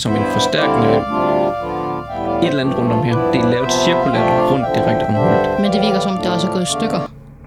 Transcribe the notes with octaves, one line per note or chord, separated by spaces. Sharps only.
G2 E3 B3 E4 C5 E5
D3 G3 C4 E4 D5 F5
D2 C3 G3 D4 F4
D3 F3 B3 F4
A2 E3 G3 B3 E5 G5
D5 F5
C5 E5
G2 F3 A3 G4
F4 A4
G2 F3 B3 E4 B4 D5
D5
C3 F3 B3 C5 E5
F5
C3 F3 A3 D4 F4 E5 G5
D5 F5
E2 D3 F3 E5 G5
G2 D3 G3 D4 C5 E5
G5
A2 E3 G3 D5 F5
A2 F3 A3 D4
E2 D3 A3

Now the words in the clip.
som en forstærkende et eller andet rundt om her. Det er lavet cirkulært rundt direkte om hullet. Men det virker som, det også er gået i stykker.